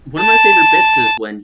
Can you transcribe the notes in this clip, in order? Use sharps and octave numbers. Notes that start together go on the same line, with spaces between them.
A5